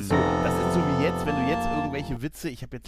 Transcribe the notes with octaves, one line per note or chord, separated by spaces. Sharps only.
F1 C3 B3 A4 A#5
A#3 A5